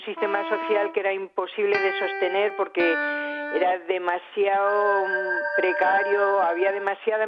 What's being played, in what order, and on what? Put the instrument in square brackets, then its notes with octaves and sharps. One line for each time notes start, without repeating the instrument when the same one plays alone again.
[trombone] E4
[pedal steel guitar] G4
D4
[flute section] D5 A#5 G6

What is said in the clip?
sistema social que era imposible de sostener porque era demasiado mm, precario, había demasiada